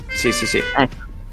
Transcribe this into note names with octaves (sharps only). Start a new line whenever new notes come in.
C5
D5
C5
B4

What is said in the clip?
Sì, sì, sì. sì. Ecco,